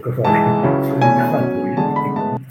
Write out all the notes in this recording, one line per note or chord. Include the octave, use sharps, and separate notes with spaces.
G#2 E3 G#3 A5
C#2 C#3 F#3 C#4 E4
E2 B2 A3 C#4 E4 G#5
B2 F#3 C#4
E2 D3 G#3 A5
B5
A2 G#3 B3 A5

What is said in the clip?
que eu falei. Solidão a dois, e tem muita